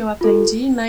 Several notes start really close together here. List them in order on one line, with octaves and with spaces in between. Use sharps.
F4 A4 G4